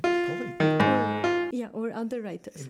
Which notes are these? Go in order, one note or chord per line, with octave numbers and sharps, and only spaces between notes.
F4
D#3
G#2
F4